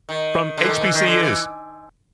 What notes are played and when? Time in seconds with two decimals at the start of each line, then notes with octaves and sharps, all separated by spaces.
0.09 D#3
0.57 D3
0.63 E3
0.69 D#3
0.81 E3
0.94 D#3
1.06 D3
1.23 E3